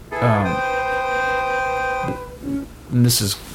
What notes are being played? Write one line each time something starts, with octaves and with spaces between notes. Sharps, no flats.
E4 G#4 A4 B4
C5 G5 D#6
B4
C#4